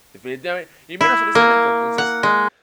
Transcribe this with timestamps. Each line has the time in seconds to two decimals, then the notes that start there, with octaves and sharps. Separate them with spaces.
1.01 E4
1.35 A#3
1.98 F#5
2.23 G#3